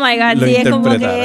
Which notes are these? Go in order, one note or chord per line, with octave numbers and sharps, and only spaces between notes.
C4
A#3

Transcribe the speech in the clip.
my God, lo sí, es como que